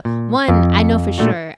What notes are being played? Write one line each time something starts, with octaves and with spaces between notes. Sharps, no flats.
A#2
F2
A#2 A3 D4 F#4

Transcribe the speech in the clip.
one. I know for sure.